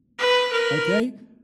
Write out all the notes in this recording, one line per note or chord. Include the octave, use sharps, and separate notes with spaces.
B4
A#4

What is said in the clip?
okay,